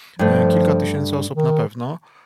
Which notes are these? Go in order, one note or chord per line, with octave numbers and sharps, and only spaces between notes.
G2 F3 A3
D#3